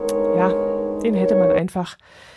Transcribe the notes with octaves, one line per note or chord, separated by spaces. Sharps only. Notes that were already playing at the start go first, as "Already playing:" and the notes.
Already playing: G2 D#3 G#3 B3 D#4 A#4 C#5
G2 G3 B3 D#4 A#4 C#5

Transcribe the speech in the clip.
ja, den hätte man einfach